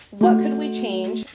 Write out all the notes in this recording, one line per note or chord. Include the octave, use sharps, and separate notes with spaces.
A3 F#4